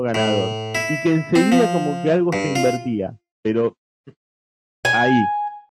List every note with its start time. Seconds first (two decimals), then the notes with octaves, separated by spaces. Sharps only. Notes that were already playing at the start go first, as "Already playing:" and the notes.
0.14 A2
0.75 E4
1.36 C4
1.52 F3
2.33 G2
2.56 F4
4.85 G#5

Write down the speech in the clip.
ganador. Y que enseguida como que algo se invertía, pero ahí,